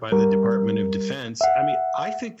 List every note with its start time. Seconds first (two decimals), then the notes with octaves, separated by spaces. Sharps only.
0.12 G3 A#4
1.41 E5 F#5